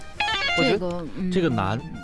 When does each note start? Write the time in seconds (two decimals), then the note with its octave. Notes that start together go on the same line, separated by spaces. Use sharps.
0.21 G#5
0.28 A4
0.35 G4
0.42 C#5
0.49 F5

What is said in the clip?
我觉得这个、嗯、这个难